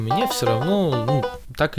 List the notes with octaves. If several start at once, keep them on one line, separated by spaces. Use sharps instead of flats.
G3 G4
C4 C5
B3 B4
C4 C5
B3 B4
D4 D5
C4 C5
B3 B4